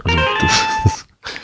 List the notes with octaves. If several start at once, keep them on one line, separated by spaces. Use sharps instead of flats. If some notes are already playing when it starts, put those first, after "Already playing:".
A#4
C5
G#4
A5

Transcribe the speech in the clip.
Also das,